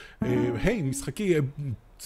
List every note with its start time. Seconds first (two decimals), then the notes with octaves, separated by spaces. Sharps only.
0.22 A3
0.29 C#4
0.36 D4
0.43 C#4